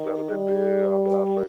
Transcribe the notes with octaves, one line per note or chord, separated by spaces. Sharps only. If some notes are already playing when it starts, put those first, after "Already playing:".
Already playing: D#3
G3